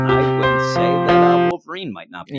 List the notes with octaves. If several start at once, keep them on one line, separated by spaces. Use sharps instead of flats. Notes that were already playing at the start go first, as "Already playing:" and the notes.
Already playing: C3
G4
C5
F3
F3